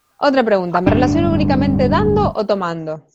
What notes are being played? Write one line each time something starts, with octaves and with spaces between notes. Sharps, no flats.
D1 G2 G3 D4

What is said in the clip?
Otra pregunta, ¿me relaciono únicamente dando o tomando?